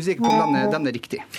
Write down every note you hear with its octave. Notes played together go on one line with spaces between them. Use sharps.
A#3
G#5
A3 A5
G3
G#3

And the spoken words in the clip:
usikker på om den er, den er riktig.